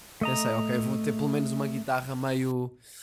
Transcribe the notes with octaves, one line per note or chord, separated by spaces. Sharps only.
A3 D#5 A#5